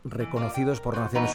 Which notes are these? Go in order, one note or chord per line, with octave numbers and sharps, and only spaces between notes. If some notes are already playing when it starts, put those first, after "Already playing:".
E3
A#3 F4 D5
G5
A#4
F4 F#4 C5
B2 E3 B3 D#4 B4 A#5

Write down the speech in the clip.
reconocidos por Naciones